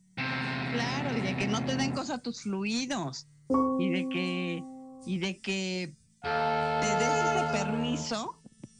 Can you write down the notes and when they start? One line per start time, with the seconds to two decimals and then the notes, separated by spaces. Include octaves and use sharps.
0.18 E2 C3
3.50 C4 C#6
6.25 D#2 A4 F5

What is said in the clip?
Claro, y de que no te den cosa a tus fluidos y de que y de que te des ese permiso